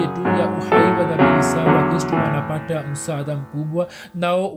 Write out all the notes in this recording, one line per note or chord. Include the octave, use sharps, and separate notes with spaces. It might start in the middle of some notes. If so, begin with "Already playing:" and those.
Already playing: F#2 C#3 F#3 G#4
G#2 F#3
A2 F#3 A4
E2 C#3 F#3
E2 D3 F#3
A2 E3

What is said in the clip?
yetu ya uhai wa nabii isa wakristu wanapata msaada mkubwa nao